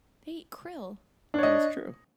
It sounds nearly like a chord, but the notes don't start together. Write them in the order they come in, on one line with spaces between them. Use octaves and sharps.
D4 C#5 D#5